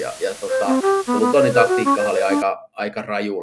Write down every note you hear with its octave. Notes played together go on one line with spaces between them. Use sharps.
C5
C4
G4
B3
B3
C#5
B4
F#4
C#4
C5
C#5
D4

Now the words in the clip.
Ja, ja tota, se Lutonin taktiikka oli aika, aika raju.